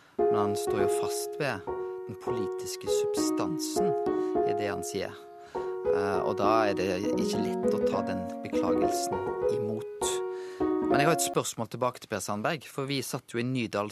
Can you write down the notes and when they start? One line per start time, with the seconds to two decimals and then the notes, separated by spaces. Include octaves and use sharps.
0.19 F4 G#4
0.67 F#4
0.78 F4 G#4
1.67 F#4 A#4
2.27 F#4 A#4
2.86 G#4 B4
3.17 D#4 F#4
3.76 F4 G#4
4.06 D#4 F#4
4.35 F4 G#4
5.55 F#4 A#4
5.85 G#4 B4
6.14 F#4 A#4
6.44 D#4 F#4
7.03 B3 D#4
7.13 F#3
7.19 G#3
7.33 F#3 A#3
7.63 G#3 B3
7.81 B3
7.92 A#3 C#4
8.53 B3 D#4
8.67 B3 D#4
8.75 F#4
8.82 C#4 F4
9.11 F#4 A#4
9.26 F#4 A#4
9.41 G#4 B4
10.01 F#4 A#4
10.60 D#4 F#4
10.82 D#4
10.90 C#4 F4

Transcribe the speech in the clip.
men han står jo fast ved den politiske substansen i det han sier. Eh, og da er det ikke lett å ta den beklagelsen imot. Men jeg har et spørsmål tilbake til Per Sandberg, for vi satt jo i Nydal